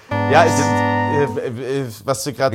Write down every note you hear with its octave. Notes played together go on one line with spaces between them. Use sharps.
G#2 B3 D4 A#5